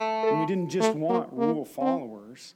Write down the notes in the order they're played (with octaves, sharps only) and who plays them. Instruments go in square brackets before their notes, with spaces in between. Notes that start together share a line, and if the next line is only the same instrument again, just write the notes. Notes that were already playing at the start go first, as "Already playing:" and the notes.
Already playing: [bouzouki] A3
[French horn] A4
A3
A#3
A#3
C4